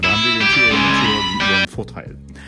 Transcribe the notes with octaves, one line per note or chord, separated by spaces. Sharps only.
E4
G4
D5
C#3 G#3
A#5 B5
D5 G5